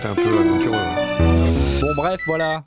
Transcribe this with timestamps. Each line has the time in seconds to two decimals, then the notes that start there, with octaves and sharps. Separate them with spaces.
0.17 F4
0.32 E4
0.73 F#5
0.97 D5
1.19 E2
1.55 C#2
1.82 E6
2.19 B6
2.40 A#6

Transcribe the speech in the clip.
T'es un peu aventureux. Bon, bref, voilà.